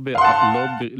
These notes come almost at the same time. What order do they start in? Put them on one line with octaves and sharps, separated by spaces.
F5 C6 F#5 A5